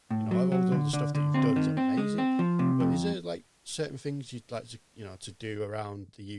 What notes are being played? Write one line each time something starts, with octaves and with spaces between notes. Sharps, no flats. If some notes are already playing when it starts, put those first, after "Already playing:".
A2
F#3
F#3
D3
D3
D3
C4
D#3
C4
G#3
C4
F3
C3
F2